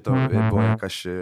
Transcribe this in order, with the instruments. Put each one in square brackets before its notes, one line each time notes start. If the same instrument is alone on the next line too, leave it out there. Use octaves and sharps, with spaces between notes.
[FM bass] C3
A2
G2
A2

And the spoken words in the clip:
To była jakaś